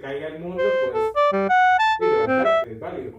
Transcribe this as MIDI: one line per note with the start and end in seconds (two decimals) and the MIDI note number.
0.58 0.88 72
0.94 1.08 69
1.16 1.29 74
1.33 1.47 55
1.50 1.76 78
1.79 1.94 81
2.01 2.25 69
2.27 2.44 60
2.45 2.60 76